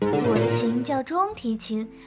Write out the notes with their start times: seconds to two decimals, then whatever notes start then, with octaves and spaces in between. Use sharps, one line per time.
0.02 G#2
0.13 D3
0.24 A2
0.36 A#2